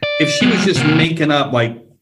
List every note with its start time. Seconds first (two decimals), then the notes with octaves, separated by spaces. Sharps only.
0.03 D5
0.41 F#3 G#3
0.76 C3 A#3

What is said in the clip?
if she was just making up like